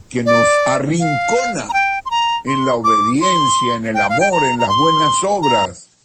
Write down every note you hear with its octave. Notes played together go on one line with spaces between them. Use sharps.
D5
F5
A#5
G5
C6
A#5
C6
D6
C6
G5
F5
G5
A#5
A#5
C6
A#5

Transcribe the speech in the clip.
que nos arrincona en la obediencia, en el amor, en las buenas obras,